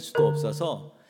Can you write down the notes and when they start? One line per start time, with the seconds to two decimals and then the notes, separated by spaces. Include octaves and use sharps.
0.15 D3 A#4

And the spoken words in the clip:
수도 없어서